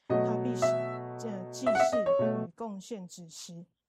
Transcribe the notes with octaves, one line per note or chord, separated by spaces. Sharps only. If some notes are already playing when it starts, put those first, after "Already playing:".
B2 F#3 A3 D#5
E5
E5
F#5
E5
D#5
C#5
B2 A3